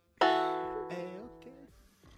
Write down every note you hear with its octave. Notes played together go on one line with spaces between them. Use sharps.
E3 F#4 A4